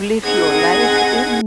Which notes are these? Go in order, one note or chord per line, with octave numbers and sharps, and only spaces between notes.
C4 D#4 G#4 F#5 G#6 A#6